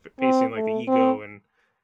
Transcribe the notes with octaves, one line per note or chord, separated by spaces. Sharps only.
C4
A3
C4